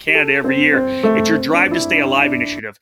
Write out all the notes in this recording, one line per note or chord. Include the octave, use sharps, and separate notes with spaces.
G4
A4
C4
C4
A3
C4
D4
E4
D4
D4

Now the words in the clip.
Canada every year. It's your Drive to Stay Alive initiative.